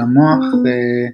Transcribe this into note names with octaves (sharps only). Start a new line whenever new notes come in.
C4
B3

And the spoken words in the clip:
המוח